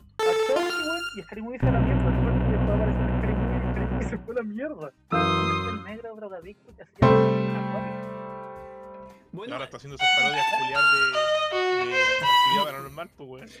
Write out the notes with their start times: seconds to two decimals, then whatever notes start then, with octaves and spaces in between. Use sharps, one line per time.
0.19 A4
0.56 F4
0.70 F6
1.62 B1 C3
5.12 F#2 E3 F5 C6 D#6 E6 G6
7.02 C3 G3 A3 C5
10.01 F#5
10.36 A5
10.76 F6
11.14 D#5
11.52 F#4
11.92 C5
12.24 B5